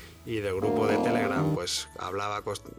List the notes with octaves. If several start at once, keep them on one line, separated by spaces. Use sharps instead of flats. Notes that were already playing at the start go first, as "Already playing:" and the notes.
D2 A#3
F1
G1
C3
G2 D#3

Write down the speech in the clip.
y del grupo de Telegram pues hablaba